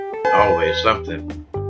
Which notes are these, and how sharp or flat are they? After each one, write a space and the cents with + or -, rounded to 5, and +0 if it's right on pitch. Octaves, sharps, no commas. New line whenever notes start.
B4 +45 G#5 +40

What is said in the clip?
Always something.